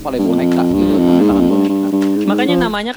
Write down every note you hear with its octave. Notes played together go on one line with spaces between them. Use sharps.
G2
F2
G2
F2
G#2
G2
F2
G2
G2
G2
G#2
G2
G#2
F3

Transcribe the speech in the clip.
kepala boneka gitu, tangan tangan boneka. Makanya namanya